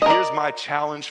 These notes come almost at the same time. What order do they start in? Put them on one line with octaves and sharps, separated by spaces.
D#5 A#4 D5